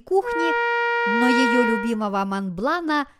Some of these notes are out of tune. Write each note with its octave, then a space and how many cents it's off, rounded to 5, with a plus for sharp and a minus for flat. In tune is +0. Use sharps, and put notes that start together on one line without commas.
A#4 +20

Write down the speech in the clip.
кухни, но ее любимого Монблана